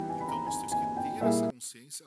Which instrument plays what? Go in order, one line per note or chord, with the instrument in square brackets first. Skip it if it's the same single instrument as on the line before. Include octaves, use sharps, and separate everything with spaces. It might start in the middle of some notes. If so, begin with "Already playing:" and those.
Already playing: [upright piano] E3 G3 B3 D#4 G4 [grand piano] G5
[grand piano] G#5
B5
A#5
G#5
G#5
G5
[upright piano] A#2 G3 A#3 E4 G#4 [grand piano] E5